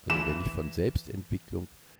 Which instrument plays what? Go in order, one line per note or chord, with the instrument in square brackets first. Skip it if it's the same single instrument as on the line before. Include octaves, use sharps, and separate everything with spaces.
[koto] E3 [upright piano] E7